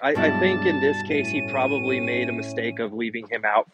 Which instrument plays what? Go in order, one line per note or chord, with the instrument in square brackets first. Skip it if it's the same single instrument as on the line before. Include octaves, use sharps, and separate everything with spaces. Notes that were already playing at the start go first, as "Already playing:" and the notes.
[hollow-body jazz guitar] G2 B2 E4 [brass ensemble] F#3 G#3 D4 [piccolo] A5
[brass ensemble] A2 C#4 [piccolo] D#7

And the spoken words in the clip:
I, I think in this case, he probably made a mistake of leaving him out